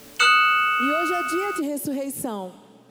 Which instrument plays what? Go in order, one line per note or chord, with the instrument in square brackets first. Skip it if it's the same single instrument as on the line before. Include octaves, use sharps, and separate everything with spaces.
[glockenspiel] D#6 F6 F#6 C#7 E7 F#7